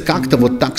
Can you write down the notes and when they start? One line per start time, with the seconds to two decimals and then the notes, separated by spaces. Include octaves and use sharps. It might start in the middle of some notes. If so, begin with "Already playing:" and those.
0.14 C3
0.36 B3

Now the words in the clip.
как-то вот так